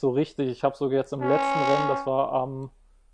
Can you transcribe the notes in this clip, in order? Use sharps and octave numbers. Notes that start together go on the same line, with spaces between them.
C#4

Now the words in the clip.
so richtig. Ich habe sogar jetzt im letzten Rennen, das war am